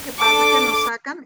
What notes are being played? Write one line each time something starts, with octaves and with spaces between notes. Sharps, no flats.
D4 A4 D6